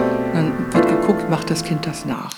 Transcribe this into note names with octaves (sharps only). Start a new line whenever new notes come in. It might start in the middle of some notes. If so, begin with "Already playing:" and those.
Already playing: B2 A3 C4 G4 D5
E3 A3 D4 F4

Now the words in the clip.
Und dann wird geguckt, macht das Kind das nach.